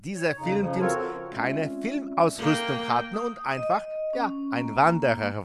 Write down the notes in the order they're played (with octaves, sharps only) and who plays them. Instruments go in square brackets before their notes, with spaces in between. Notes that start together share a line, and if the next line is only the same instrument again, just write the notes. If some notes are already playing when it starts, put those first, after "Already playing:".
[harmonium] C#5
F2 C#3 D#4
C#3 F3
C4 F4 F#4 A4 A#4 C#5
[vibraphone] G#3 C4 C#4 F4 D5 E5
[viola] A#3 G5
[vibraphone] D#6
D#5
C#4
A#3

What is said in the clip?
diese Filmteams keine Filmausrüstung hatten und einfach ja, ein Wanderer